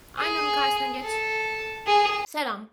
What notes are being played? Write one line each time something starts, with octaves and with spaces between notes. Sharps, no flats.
G#4
A4
G#4